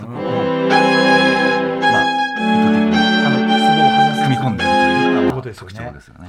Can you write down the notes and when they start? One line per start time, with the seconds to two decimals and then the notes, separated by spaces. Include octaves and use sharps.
0.15 E3 G3 C4
0.70 G#5
1.82 G#5
2.37 F#3 A3 D4 G#5
2.93 G5
3.48 G5
4.59 F3 G#3 C4 G#5